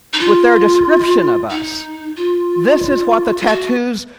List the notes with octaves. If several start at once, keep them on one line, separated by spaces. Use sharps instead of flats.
D#4
F4
D#4
F4
F4
F#4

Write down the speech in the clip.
with their description of us, this is what the tattoos